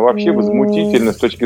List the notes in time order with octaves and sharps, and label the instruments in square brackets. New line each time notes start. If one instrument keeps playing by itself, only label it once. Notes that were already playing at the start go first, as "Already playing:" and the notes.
[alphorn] G#3